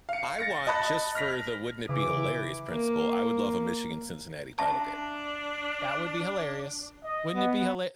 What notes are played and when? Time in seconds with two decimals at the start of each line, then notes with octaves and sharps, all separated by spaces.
0.09 F5 C#7
0.39 A6 A#6 C#7
0.67 D#5 A5 B5 F#6 A6
1.15 F6 A#6 B6 F7
1.89 C#3 E3 D6
2.70 A#3
4.59 D4 E5 A5
7.02 D#5
7.34 B3